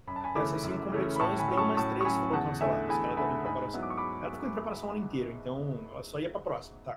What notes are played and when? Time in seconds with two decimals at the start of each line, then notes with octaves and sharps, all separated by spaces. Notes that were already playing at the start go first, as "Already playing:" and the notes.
0.07 F#2 B5
0.16 A5
0.24 G#5 B5
0.35 C#3 E3 A3 C#4 B5 D6
0.63 F#2
0.92 C#3 E3 A3 C#4
1.16 B5
1.20 A2 A5 C#6
1.39 G#5 B5
1.48 F#3 C#4
1.57 A5 C#6
1.77 A2 A5 C#6
2.01 C#6
2.04 F#3 C#4 G#5 B5
2.33 E2 F#5 A5
2.61 D3 A3 E4 E5 G#5
2.89 E2 G#5 B5
3.17 D3 A3 E4 G#5 B5
3.46 G#2 G#5 B5
3.74 F#3 B3 E4
3.83 D6
3.90 C#6
3.98 B5 D6